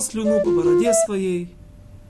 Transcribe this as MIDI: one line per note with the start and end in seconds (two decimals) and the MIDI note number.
0.25 0.44 74
0.45 0.63 65
0.63 0.81 65
0.85 1.03 76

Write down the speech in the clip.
слюну по бороде своей,